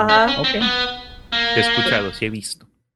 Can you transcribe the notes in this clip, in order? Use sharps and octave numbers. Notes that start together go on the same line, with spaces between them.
C#4
C#4
C4
B3
A#3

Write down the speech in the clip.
Ajá. Ok. Sí he escuchado, sí he visto.